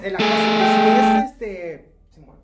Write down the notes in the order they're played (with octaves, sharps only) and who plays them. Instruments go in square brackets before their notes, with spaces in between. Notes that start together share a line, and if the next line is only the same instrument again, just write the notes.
[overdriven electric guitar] A3 G#4
[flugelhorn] G5